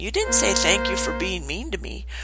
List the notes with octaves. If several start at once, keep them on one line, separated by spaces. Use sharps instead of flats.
A#3 C5